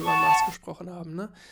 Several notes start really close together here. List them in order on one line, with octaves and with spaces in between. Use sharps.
C#6 A5 F#5